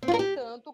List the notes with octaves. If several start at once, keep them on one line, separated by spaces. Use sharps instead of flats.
C4
F4
A#4
G4